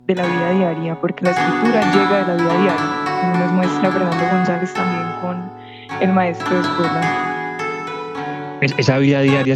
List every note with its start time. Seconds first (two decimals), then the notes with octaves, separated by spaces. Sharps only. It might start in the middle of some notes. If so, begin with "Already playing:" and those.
Already playing: B2
0.17 B4
0.23 C#3 G#3 B3 D4 C#5
1.25 F#4
1.36 E3 B3 D4 G#4
1.65 F#4
1.82 D4
1.93 E4
2.39 E4
2.49 D3 F#3 A3 D4
2.69 D4
2.78 E4
3.06 F#4
3.34 D4
3.62 D3 G#3 B3 D4 E4
3.85 D4
3.91 E4
4.12 F#4
4.19 G#4
4.75 A2 G#3 B3 A4
5.89 A2 F#3 C#4
6.40 E4
6.46 D4
6.64 E4
6.84 F#4
7.02 E3 B3 D4 G#4
7.59 A4
7.87 B4
8.15 D3 F#3 C#4
8.71 B4
9.27 A2 G#3 C#4 C#5